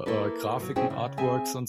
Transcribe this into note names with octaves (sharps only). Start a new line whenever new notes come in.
A#3 E4 A4 B4
B2 F3 F#3
C4 C#4 E4 G#4 C5 G5
C#3
C4 G#4 E5 G#5